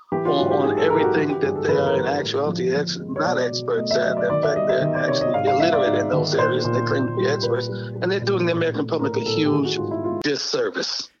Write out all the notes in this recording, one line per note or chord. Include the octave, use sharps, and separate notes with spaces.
E3 G4
F4
G#2 F#4
G4
G#2 G#4
A4
G#2 A#4
G4
F#4
E3 F#4
G4
G2 G#4
A4
E3 B4
A#4
G3
A2
F3
F3
G#3
C#5
B2 D5
B2
A3 D#5
E5
F#3 D#5
D5
D#3 D5
E5
G3 D#5
E5
D#3 D#5
D5
C3 C#5
D#5
G#2 F5
F5
G#2 E5
D5
G#2
D#3
A#2 C5
A#2
A#2
G3
A#2 B4
G3
G3
A#2
A2
A3
A2 A#4
A#4
A2 A4
G4
D#3 G#4
F#4
G#2 F4
E4
G#3 F4